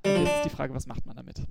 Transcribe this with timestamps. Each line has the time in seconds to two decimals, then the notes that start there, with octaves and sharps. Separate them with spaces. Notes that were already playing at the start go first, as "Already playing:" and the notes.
0.05 G3
0.15 F3
0.25 D4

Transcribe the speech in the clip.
Und jetzt ist die Frage, was macht man damit?